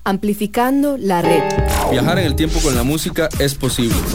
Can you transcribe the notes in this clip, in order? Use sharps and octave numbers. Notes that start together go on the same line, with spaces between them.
D#3 G3 D#4 G#4 A5